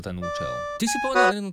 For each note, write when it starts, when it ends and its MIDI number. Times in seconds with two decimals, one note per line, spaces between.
0.22 0.77 74
0.87 1.08 80
1.15 1.29 66
1.15 1.29 71
1.15 1.29 73
1.15 1.29 87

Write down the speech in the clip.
ten účel. Ty si povedal jednu